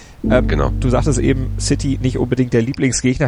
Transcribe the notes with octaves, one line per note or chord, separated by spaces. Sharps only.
G1 F#3 A3 D4